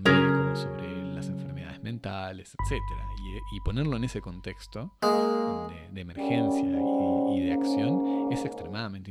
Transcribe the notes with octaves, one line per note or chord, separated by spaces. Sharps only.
C#3 F#3 C#4 G#4 A#4
G1 B5
G#3 A#3
F#2 C#3 G3 C#4
G#2 G3
G#2 C#3 A#3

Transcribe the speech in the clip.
médico sobre las enfermedades mentales, etc. Y, ponerlo en ese contexto de, de emergencia y, y de acción es extremadamente